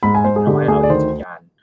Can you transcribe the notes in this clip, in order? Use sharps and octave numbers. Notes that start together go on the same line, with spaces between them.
G#2 B5
G#5
G#2 C5
G#4
D3 G4
D2 G#4
D5
D#3 C5